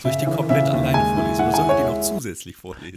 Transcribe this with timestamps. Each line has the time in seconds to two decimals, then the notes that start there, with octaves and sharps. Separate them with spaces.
0.05 C#3 E5
0.27 E3
0.50 C#3 E5
0.73 D#2
0.94 G#3 G#5
1.17 E4
1.39 E4 F#5
1.54 G#5
1.62 E4
1.69 C#5
1.84 G#3 E5